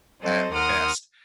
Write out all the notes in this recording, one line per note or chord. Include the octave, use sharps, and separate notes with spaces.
F#3 C4 A4 C5 D#5
D#2 A#4 F#5 C6 D#6 F6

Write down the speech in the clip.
at best